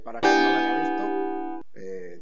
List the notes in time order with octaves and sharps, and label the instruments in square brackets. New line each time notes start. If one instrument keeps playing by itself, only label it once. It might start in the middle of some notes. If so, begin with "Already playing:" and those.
[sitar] B3 [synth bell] D4 G4 [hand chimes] E4 G#5 G6